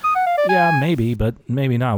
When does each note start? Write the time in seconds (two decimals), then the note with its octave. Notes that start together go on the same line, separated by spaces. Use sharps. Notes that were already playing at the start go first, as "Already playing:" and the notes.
0.04 D#6
0.15 F#5
0.27 F5
0.38 D5
0.49 G#5